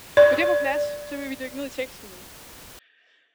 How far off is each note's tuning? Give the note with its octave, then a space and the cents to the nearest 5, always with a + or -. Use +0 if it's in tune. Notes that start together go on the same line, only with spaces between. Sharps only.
D5 +0